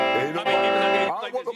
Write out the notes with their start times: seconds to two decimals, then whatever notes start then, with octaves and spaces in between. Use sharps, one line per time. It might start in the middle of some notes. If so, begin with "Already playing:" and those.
Already playing: A2 G3 C4 E4
0.44 A2 G3 C4 E4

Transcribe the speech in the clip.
Ain't I mean, he was like, he, was like.